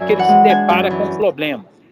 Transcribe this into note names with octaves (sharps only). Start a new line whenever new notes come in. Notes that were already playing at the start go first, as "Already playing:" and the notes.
Already playing: F#2 D5 E5 G#5
E3
F#5
G#3
D4 G#5
F#2
E3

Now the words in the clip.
que ele se depara com um problema.